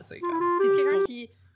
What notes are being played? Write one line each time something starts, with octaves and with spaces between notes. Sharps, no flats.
F4
E4
F4
G4